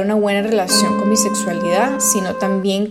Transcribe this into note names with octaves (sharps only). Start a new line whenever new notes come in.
G#3 A3 C#4 C5